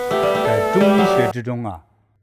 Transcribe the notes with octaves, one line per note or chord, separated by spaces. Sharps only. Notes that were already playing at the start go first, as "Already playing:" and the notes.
Already playing: B3
A3 G4
G3
A3
A4
G3 G4
F#3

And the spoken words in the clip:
在中医学之中啊，